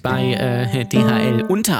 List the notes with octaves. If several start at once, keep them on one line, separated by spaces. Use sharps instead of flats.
G3 G4
A3 D5 D#5